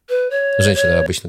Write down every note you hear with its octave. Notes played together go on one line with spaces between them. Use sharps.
B4
C#5
C#5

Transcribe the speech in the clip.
Женщина обычно